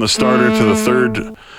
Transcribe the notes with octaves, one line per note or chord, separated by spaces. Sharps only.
A3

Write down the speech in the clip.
the starter to the third